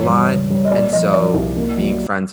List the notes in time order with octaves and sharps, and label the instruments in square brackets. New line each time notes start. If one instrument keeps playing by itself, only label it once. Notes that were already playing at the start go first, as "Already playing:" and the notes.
Already playing: [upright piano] G2 E3 C#5
G3
C#2
G3
D#5
A#2 D5
F3 D#5
F3 D5
C2
A#3
F#3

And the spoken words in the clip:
lot. And so being friends